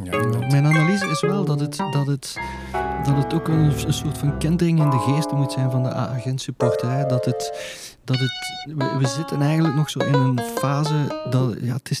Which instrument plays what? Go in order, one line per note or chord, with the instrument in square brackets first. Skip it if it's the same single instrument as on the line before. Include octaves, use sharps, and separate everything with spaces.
[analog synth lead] G#2 [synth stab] G#4 C#5
[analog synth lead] G5
[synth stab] C5 C#6 C7
C#5 D6
[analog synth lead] D3 [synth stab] G#4
[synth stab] G3 [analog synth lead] A#5
[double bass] C2 [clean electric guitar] E3 F3 [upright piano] A#5 G#6 C7
[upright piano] D#1 E5 [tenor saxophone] F#4 [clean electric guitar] G#5
[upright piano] B2 E4 [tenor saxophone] D3
[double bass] A1 D2 [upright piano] C3 [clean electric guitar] C4 F#4 F#5
[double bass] C2 [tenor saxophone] E3
[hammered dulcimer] D4 E4 G#4 C5
[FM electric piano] A4 C5 D5 D#5 F5
[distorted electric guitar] F#5
[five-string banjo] E4
C#4
G#4
C#5
B4
A#3
C5
A4
D#4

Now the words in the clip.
Ja, Ja, want- mijn analyse is wel dat het, dat het, dat het ook een, een soort van kentering in de geesten moet zijn van de agent-supporter. Hè. Dat het, dat het, we, we zitten eigenlijk nog zo in een fase dat ja, het is